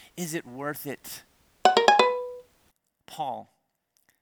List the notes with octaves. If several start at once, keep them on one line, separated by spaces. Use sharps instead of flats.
F#5
A#4
G#5
B4